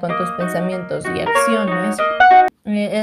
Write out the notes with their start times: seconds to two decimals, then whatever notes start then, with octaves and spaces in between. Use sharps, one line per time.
0.09 A#3 D#5
0.40 D#4 F#4
0.72 A#3
1.05 D#4 F#4
1.26 A#4
1.35 A#3 C#5
1.67 D#4 F#4
1.99 A#3 D#5
2.20 F#5
2.30 D#4 F#4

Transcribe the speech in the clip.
con tus pensamientos y acciones, eh,